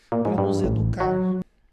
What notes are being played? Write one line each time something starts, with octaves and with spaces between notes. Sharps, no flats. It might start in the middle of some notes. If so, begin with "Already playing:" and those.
A#2
G#2
G2
A1
F#3